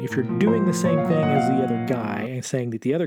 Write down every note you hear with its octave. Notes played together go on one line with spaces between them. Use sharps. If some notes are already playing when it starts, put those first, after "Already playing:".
Already playing: A#4
A2
F3
A2 C5
F3
A#2 C#5
F5
F#3
D#5
A#2 F#5
F5